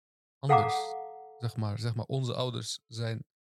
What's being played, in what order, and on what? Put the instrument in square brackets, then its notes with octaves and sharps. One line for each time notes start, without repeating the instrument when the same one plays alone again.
[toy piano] A4 F5 F#5 A5 A#5 D6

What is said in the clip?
anders, zeg maar. Zeg maar, onze ouders zijn